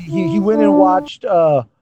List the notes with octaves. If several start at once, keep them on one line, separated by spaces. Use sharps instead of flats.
E4
D4